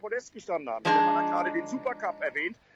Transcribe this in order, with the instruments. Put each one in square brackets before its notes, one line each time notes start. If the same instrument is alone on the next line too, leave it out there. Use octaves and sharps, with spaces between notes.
[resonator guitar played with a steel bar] F3 G#3 D4 D#4 G#4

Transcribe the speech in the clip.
Podest gestanden haben. Stefan hat gerade den Supercup erwähnt.